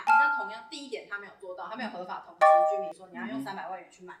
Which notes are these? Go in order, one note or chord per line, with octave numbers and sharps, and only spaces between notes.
G#5 A5 F6
D#5 G5 C#6 D6 A6